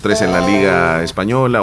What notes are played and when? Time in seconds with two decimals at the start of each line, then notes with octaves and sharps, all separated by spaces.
0.11 A3
0.22 B2
0.32 C4
0.43 C4
0.54 C3